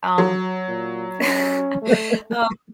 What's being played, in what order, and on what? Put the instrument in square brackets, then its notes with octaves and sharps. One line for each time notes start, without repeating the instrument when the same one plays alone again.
[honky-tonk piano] F#3
[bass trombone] A#2
C#4
A3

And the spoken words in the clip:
Um, because um,